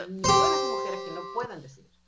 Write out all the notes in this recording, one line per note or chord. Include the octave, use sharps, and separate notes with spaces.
G4 C5